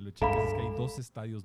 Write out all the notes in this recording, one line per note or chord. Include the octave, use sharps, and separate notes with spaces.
C#2 G2 G#3 A4 F5 A#5 B5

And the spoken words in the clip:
lo cheques, es que hay dos estadios